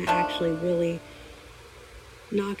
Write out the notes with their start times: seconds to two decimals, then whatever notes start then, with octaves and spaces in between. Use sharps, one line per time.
0.07 D#3 F3 A3 D4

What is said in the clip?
to actually really knock